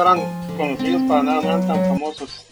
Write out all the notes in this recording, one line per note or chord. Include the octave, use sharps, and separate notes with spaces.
A5
F3 G#5
D3
C4
B3
F#3
F#3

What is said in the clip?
eran conocidos para nada, no eran tan famosos.